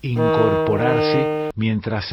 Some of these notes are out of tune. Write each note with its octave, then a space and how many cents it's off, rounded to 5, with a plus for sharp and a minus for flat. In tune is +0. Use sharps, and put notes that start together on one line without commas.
D#3 +30
D#3 -25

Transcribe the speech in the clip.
incorporarse, mientras